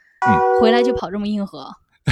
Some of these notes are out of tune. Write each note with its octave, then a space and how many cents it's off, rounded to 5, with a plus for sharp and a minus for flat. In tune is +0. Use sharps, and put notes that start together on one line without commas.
F#4 +30 B4 -25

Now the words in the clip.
嗯，回来就跑这么硬核，